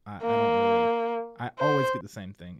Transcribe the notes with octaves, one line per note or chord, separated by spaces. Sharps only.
A#3
C5